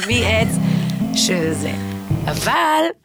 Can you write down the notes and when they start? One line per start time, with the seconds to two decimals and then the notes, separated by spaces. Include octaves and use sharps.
0.11 F2 A2
0.39 C3 E3 G3 C4
1.01 A3 C4
1.42 G2
2.10 A1 A2 D#3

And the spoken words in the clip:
מעץ, שזה. אבל,